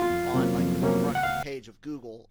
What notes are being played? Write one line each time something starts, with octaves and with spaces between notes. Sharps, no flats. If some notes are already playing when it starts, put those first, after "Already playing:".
Already playing: F4 F5
F2
C3 F#3 A#3 C#4
F2
C3 F#3 A#3 C#4
C#2
F#5
F5